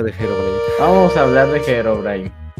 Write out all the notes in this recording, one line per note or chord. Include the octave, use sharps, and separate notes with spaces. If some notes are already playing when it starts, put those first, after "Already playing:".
A#4 D5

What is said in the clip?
de Herobrine. Vamos a hablar de Herobrine.